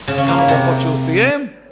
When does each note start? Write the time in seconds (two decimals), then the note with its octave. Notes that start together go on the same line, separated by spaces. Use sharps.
0.08 C#3
0.18 C#4
0.28 A#3
0.38 E4
0.48 C3